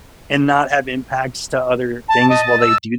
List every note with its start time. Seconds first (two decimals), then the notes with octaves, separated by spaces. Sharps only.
2.09 A5
2.30 D#5
2.45 A6
2.60 E6